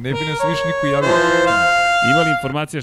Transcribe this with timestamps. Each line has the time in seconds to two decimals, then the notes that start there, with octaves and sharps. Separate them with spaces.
0.13 A#4
0.39 C#5
1.01 E3 F3 C5
1.47 F5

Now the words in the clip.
Ne bi nas više niko javio. Imali informacija